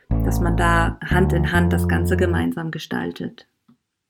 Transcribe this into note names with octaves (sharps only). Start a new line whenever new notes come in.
A1
D2
F2